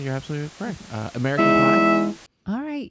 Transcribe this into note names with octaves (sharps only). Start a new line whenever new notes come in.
E2 G#3 D#4 G#4 E5